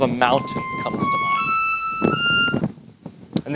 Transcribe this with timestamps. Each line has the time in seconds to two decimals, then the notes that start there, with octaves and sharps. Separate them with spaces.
0.23 C6
0.99 C#6
1.37 E6
1.74 E6
2.12 F6